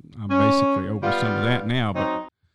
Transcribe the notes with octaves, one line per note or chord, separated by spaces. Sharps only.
C#4
G3 B3 F4
F#3 C4 D#4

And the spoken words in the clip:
I'm basically over some of that now. But